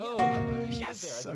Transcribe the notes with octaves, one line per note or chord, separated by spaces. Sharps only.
C3 A#3 F#4 A#4 D#5 F#5